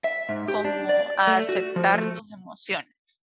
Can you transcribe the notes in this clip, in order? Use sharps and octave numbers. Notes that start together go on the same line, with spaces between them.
E5
G#2
G4
D4
D5
A3
F#4
F3
A3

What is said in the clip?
como a aceptar tus emociones.